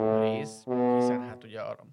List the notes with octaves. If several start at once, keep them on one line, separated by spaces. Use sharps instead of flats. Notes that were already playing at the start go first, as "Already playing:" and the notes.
Already playing: A2
B2